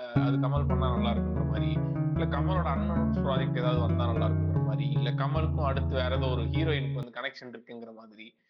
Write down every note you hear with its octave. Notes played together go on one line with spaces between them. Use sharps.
C#3 C#4
D#2
F#3
D#2 G#3
F#3
C#3 E3
D#3
C#3 E3
D#3
D#2 E3
D#3
D#2 E3
G#3
C#3 A3
F#3
C#3 E3
D#3
F#2
E3
F#2 D#3
C#3
C#3
E2
E2
C#3
C#3